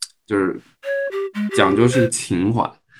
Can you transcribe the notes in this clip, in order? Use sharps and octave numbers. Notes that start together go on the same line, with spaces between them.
C#5
G4
G#3
G4
C5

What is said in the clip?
就是讲究是个情怀，